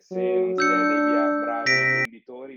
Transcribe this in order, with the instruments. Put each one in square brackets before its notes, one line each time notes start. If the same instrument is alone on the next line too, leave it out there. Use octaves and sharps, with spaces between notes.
[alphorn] F#3
[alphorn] D4 [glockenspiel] E6 G6 C#7
[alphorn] C3 [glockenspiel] A#6 B6 D7